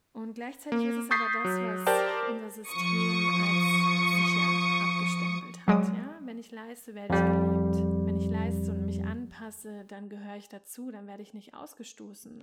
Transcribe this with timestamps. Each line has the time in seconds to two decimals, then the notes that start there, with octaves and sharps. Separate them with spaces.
0.72 A#3
1.11 C#6 D#6 G6 A6 B6 C7
1.45 F#3
1.87 G4 A#4 C5 D5 G5 A5
2.68 F3 C#6 D#6 C#7
5.68 F#3 G#3 D5 D#6
7.10 F2 G3